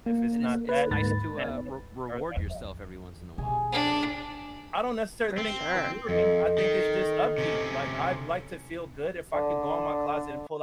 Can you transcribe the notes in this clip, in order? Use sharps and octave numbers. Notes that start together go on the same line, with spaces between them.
A#3
B4
D2 G#2 B5 A6
F2
B2 G#4
D4
C4
F2 A4 D#5
D#3
C3 C#4
D3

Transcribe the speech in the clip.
If it's And not, it's, that, it's nice to uh, re- reward that. yourself every once in a while, you know? I don't necessarily For think sure. it's rewarding. I think it's just upkeep. Like I'd like to feel good if I could go in my closet and pull